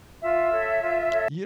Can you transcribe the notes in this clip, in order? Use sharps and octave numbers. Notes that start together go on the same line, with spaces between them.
F4 E5
A4 C#5
F4
A4 C#5